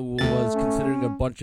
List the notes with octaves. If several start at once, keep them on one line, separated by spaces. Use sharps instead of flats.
D2 C3 A3 A6
C#4